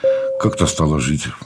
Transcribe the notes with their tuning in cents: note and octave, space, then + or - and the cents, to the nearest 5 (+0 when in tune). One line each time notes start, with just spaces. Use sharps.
C5 +35